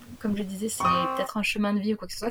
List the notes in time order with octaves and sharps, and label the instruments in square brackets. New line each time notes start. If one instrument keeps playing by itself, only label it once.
[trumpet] C4 [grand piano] C#6 D#6